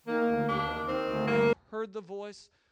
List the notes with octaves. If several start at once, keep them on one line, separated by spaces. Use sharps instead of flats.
D#3 A#3
D2
D#2 D4
D#3
D#3 C4
D2
G2 A#3